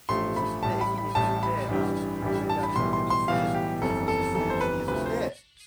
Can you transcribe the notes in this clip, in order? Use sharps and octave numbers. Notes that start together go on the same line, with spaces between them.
A1 G2 F3 A3 C6
B5
A1 A2 G3 A5
B5
B5
A1 A2 G3 A5
B5
A1 G2 E3 G3
A1 G2 E3 G3
A5
B5
B1 A2 E3 G3 C6
C6
C6
B1 A2 E3 G3 F5
G4
G1 F2 E3 G3 A4
A4
G1 F2 E3 G3 A4
C5
B4
D2 C3 F3 A3 B4
C5